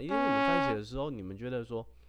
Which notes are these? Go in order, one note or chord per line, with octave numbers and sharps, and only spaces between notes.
C#4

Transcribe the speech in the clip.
因为你们在一起的时候，你们觉得说。